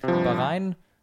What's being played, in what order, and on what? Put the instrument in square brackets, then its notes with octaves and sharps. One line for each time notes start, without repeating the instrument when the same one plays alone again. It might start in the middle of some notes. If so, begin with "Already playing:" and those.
[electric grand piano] C3
F3
G2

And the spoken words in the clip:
Bahrain,